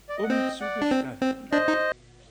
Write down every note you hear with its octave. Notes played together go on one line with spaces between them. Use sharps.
D5
D#5
F#5
C4 D#5 G5
D5 F#5
D4
C4
C4
D4 C5 D#5
D#4